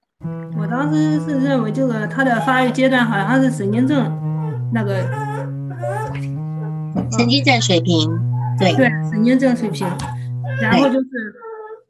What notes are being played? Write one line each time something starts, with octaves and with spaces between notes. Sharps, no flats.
E3
E3
D#3
E3
D#3
E3
D#3
D#3
B2
D#3
D#3
B2
C#3
B2
C#3
D#3
B2
A#2
B2
D#3
E3
E3
C#3
B2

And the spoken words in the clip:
我当时是认为这个他的发育阶段好像是神经症那个神经症水平。对对，神经症水平，然后就是，